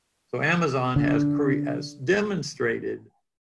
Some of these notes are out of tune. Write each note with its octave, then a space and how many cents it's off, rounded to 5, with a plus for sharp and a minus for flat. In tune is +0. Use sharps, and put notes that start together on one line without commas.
D3 -20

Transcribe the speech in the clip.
So Amazon has, cre- has demonstrated